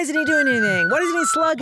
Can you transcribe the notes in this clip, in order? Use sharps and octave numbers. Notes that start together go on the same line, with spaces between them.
F#6
G6
G6
F#6
F#6
E6
D6
F#6
E6